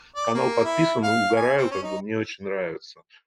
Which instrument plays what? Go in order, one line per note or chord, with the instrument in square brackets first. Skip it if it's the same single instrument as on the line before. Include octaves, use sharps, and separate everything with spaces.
[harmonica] D5
A#3
E4
F5
G#5
C4
C#4
D#4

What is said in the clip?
канал подписан, угораю, как бы мне очень нравится.